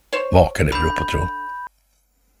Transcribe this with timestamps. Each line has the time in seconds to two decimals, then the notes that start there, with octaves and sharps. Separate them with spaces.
0.13 C5 C#5
0.72 D3 B5 G6